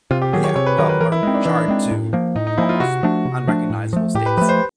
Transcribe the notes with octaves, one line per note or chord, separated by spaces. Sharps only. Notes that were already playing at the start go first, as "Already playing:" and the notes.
C3 F4
G4
D#3 F#3 G#4
C#5
C3 C#5
B4
D#3 F#3 A#4
B4
E3 A#4
E4
G#3 C4 D#4
D4
E3 D4
G#3 C4
A2
F3 A#3
A2 D#4
D#4
F3 A#3 E4
F4
C3 F#4
F3 A3 D4
C3
F3 A3 D4
A2
F3 A3
A2 G4
B4
F3 A3 B4
C5